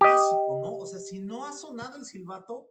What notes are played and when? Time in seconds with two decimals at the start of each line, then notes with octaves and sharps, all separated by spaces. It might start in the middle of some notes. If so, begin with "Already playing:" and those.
0.01 G4 D#5